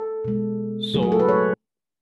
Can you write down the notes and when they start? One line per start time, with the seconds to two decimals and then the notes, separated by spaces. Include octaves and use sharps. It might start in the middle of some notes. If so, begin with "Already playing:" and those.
Already playing: A4
0.25 B2 G#3
0.94 C#3 F#3 A3 G#4
1.03 F#4
1.12 A4
1.20 B4
1.29 C#5